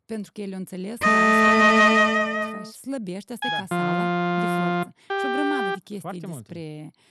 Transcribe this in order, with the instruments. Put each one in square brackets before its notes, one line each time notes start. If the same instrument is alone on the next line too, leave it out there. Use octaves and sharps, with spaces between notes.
[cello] A3 D#5
[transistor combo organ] G#5
F3
G4